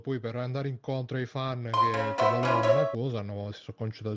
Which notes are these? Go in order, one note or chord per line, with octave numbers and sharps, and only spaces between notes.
C6
C#3
B3 F#4 C5 E5
E3 C#4 F4
C#5 E5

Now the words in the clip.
poi per andare incontro ai fan che, che volevano una cosa hanno, si sono concentrati